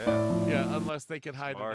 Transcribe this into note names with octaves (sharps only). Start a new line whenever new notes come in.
A2 D5
F3
D5
F3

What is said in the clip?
Yeah. yeah unless they could hide Smart.